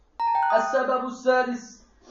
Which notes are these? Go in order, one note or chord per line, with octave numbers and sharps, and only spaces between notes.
A#5
A5
G5
F#6
D#6